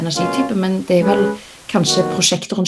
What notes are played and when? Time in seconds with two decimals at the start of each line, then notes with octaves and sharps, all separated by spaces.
0.13 C#2 B2 A#3 C#4 F4
1.00 G#3 C#4 G#4 B4
1.86 D#2 D#3 F#3 B3 F#4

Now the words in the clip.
energitype, men det er vel kanskje prosjektoren